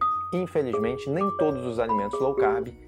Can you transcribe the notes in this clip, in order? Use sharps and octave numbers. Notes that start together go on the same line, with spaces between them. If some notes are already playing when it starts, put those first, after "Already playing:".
D#6
G#4
D6
C#5
B5
G#4
G4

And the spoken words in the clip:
Infelizmente, nem todos os alimentos low carb